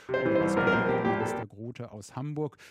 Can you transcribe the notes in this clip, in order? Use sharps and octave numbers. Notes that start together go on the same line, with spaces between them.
C3
C5
E3
C5
C2
A#1 A#4
A#4
A#2 C5
A#1 G4
A#2 G4
A4